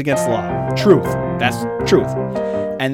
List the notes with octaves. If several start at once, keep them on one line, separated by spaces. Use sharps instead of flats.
F3 D#5
F3 F5
C2 G5
C3 C5
D#5
F3
A#4
C2 C5
F3
A#2
A#3
C2
C2
G3 C5
A#3 D#5
G2 D#5